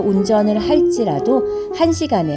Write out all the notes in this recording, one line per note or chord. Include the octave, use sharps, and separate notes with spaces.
G#4
F#4
F4
F#4
F4
G#4
F#4
G#4
F#4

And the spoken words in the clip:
운전을 할지라도 1시간에